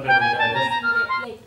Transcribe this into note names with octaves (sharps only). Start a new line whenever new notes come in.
G5
G#5
A5
A#5
A#5
F6
F6
C6